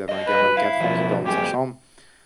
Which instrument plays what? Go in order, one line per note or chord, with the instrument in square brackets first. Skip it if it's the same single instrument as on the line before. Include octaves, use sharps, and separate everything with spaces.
[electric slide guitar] F#3 D#5
[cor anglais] B4
[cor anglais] E4 [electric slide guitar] F5
[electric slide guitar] B2 F3 F#3
[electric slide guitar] F2 F#3 G#4 [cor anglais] G4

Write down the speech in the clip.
avez un gamin de 4 ans qui dort dans sa chambre,